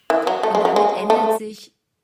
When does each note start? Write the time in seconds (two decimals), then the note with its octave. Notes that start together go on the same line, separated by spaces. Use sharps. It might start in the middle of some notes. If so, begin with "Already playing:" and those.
0.10 E3
0.27 F#3
0.43 A3
0.55 G#3
0.65 F#3
0.76 G#3
1.10 A3